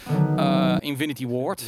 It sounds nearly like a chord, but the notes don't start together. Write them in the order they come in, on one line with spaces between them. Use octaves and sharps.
B3 D3 D#3 F#3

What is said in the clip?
eh, Infinity Ward.